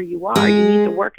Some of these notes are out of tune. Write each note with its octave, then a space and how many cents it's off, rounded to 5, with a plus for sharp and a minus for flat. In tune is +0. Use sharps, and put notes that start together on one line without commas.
G#3 +0 G#4 +0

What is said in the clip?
you are, you need to work